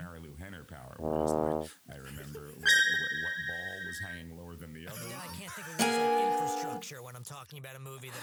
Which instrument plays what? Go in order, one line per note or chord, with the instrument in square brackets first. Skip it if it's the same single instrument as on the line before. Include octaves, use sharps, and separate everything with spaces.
[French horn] D#2
[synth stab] G6 G#6 A#6
[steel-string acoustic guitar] A#3 B3 D4 G#4 A#4 G#5